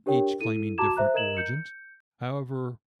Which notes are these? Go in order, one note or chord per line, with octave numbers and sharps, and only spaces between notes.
D4 G4 A#4 C#5 G5
E4 A4 D#7
F#4 A5 A#5 D6 G#6 E7
C5 E5 A#5 F#6
A#4 D#5 A#5 G#6 E7 F#7
G6 C#7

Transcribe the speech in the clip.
each claiming different origins. However,